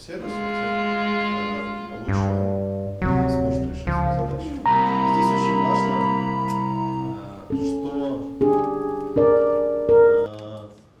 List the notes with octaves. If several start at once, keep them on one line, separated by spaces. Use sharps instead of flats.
G#3 F4
G2
D1 F2 C3 F#3
C#2 F3
C2 A#3 A#5 B5
C#4 A4
D4 G4 G#4
D4 A#4 D5
A#4